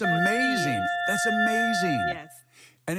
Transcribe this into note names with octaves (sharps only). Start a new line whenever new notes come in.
F5 A6